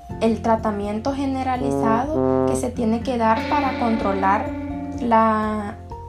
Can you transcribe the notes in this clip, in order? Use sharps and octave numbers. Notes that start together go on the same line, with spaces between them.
C#3
C3
C#4 D4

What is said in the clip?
el tratamiento generalizado que se tiene que dar para controlar la,